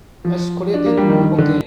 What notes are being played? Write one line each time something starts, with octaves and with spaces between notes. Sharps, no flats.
F3
D4
A#3
G3
F3
D#3
D#3
D3